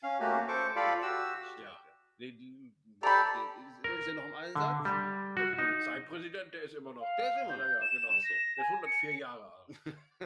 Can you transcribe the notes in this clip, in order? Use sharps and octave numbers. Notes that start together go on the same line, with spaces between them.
C#4 F5
A3 A#3 C#4 F#4 G4
A4 C5 C#6 D6
F4 G4 A4 D5 F5 B5
F#4 G4 E6
G4 A4 D5 A#5 B5
A#4
D3
G3
F#4
D#4
F5
G6
E7
A#6
G#5
C#7